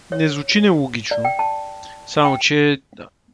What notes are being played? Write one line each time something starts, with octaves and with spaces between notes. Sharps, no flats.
C#5
D5
G5
A5
G5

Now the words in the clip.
Не звучи нелогично. Само, че